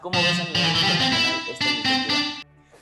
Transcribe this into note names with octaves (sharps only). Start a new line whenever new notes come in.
F3
F3
E3
E3
G3
F3
C4
E4
D4
C4
D4